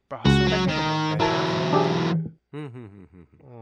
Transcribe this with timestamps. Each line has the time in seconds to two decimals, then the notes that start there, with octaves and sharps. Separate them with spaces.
0.26 C#2 F#4
0.47 F#3
0.69 D#3
1.20 E3 F#3 E4 A#4 A5
1.73 D4 G4 G#4